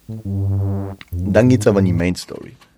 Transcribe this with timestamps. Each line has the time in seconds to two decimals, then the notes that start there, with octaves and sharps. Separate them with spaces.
0.09 A2
0.25 G2
1.12 F2
1.22 F#2
1.46 G#2
1.70 G#2